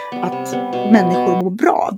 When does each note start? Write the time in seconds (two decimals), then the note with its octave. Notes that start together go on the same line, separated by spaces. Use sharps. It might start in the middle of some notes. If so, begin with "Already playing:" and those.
Already playing: B4 D5
0.12 G3 B3
0.32 C3
0.52 G3 B3
0.73 B2
0.94 B3
1.14 B2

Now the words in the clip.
att människor mår bra?